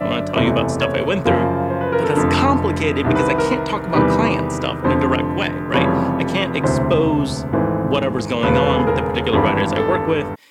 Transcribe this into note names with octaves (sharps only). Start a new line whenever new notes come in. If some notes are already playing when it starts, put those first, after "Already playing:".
Already playing: G1 F#2 D3 F#3 D5 E5
F#1 E2 C3 E3 A3
C#5
F#2 C#3 F3 A#3
C5
B4
A#4
A4
F1 F2 D3
C2 C3 D#3
B4
A#4
E2 C3 D#3 G3 B4
F1 F2 D3 C5
F1 F2 C#3 E3 G3 C#5
E1 D2 C3 E3 C5
G#1 G#2 E3 A3 C4
E1 D#2 C#3 B4
B4
A4
G#4
A#4
G#1 G2 E3 G3
A4